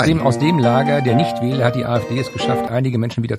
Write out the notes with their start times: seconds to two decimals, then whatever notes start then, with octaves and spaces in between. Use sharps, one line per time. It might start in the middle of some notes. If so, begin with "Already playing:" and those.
0.19 A#2
0.41 A#5
0.63 A#3 G5
0.86 G5
1.07 A#2 F5
1.51 A#3 D#5
1.95 D#3 C5
2.18 C5
2.39 G3 A#3 G4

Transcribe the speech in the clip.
Aus dem, aus dem Lager der Nichtwähler hat die AfD es geschafft, einige Menschen wieder